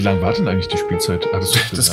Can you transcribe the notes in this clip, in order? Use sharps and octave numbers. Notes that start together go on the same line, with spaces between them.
A#4
A#4
A#4
G#4
A4
A#4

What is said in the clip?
lang war denn eigentlich die Spielzeit? das